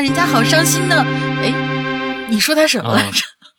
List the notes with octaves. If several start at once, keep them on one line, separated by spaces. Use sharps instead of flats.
D3 C4 G4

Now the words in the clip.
人家好伤心呢。哎，你说他什么来着？